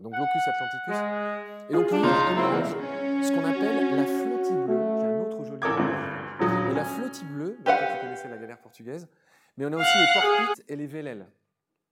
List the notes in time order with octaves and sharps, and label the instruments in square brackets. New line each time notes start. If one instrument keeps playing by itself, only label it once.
[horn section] F#5
G#3
[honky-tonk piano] F4 G#4
[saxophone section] D4
[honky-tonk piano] C#2 C#5 [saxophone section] D#4 F4
[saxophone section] A#3 C4 E4
E2 B2
[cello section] C#4
[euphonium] F#4
A3
[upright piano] A1 A4 A#4 D6 G#6
D2 G2
D#1 D3 F#3 D#6
C#4
[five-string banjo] G4 B4 F5 F#5
[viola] F5 F#5
G#4